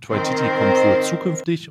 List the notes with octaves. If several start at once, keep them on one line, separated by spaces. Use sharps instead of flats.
D#3 C4 A#4 C5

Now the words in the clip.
Titty kommt wohl zukünftig